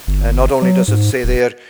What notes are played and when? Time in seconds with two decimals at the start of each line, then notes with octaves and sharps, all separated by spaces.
0.07 G1
0.62 F#3
0.88 G#2
1.24 D1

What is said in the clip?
uh, not only does it say there,